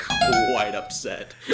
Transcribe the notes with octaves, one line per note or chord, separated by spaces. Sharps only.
G#5
F5
F#5